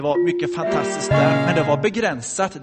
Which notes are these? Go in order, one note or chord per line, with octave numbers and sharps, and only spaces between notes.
F4
G3 A#3 G4 E5
A#2 C#3 G#3 D#5 F5 C#6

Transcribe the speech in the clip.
var mycket fantastiskt där, men det var begränsat,